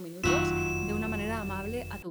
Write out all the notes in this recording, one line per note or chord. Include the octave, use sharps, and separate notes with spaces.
F#1 F2 D#3 F#3 A3 F4 E5 E7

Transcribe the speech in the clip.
minutos de una manera amable a tu